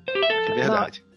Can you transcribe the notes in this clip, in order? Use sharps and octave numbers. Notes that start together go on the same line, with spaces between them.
C5
G4
E5
A4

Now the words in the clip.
É verdade.